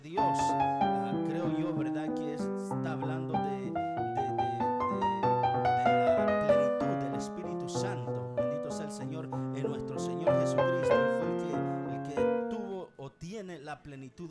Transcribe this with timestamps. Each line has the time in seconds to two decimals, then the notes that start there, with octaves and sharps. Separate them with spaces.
0.17 C#3 A5
0.39 A5
0.49 C#3
0.60 G#5
0.81 G3 G5
1.12 E3
1.45 D#3
1.76 D#3
2.08 B3
2.39 G3
2.71 C3
3.02 C3
3.33 G3 G5
3.64 E3
3.75 F5
3.96 A#2 F#5
4.17 G5
4.28 A#2
4.38 G5
4.60 B3 A5
4.80 C6
4.91 G3
5.02 A#5
5.23 B2 A5
5.43 G5
5.54 B2
5.65 F#5
5.86 B3 F5
6.07 E5
6.17 G#3
6.28 D#5
6.49 B3 D5
6.81 C#3
7.12 G#3
7.43 F3
7.75 B2
8.07 B2
8.37 B3 D5
8.70 G#3
9.01 C3
9.32 C3
9.64 A3
9.96 F3
10.27 C3 D5
10.58 C3 C5
10.83 B4
10.90 A#3 C5
11.22 F3
11.53 C#3
11.85 C#3
12.17 A#3 B4